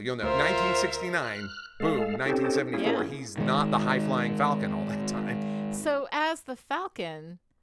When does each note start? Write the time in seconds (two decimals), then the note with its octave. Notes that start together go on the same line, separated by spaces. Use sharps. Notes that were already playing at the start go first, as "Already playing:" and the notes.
0.23 D2 F4 A#4 C5 E5
1.23 F6 F#6
1.80 G#3 A4 F5
2.26 C4 C#4 D#4 G4 A4
2.73 A#3 C#4 E4 G#4
3.38 G#2 D#3